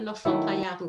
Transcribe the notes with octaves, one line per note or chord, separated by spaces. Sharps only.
D#3 F#3 A3 E4